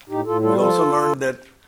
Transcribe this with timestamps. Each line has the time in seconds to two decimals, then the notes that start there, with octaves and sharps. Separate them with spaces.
0.09 A2 D#4 G4
0.26 A2 F4 A4
0.42 G3 F4 A4
0.58 F3 F4 A4